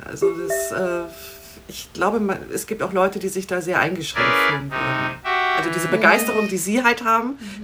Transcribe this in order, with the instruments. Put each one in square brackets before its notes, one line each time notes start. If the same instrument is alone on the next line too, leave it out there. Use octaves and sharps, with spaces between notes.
[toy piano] G4
E5
[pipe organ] C#4 E4 G#4 A#4 B4 D5
C3 D#4
F#4 G4 E5
E3
D#5